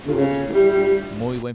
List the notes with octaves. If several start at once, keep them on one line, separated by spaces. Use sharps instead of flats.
C#3 F4 A4
G3 E4 G4
G3
D4 F4
G3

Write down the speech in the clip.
ti, buen fin de semana. Muy buen